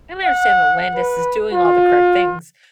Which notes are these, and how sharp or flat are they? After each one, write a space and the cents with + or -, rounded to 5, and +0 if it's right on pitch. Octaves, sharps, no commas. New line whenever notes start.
F#5 -25
B4 -10
F4 +30